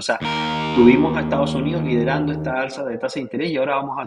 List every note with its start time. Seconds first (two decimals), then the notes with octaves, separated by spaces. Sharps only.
0.22 D#2 A#4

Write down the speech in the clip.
O sea, tuvimos a Estados Unidos liderando esta alza de tasa de interés y ahora vamos a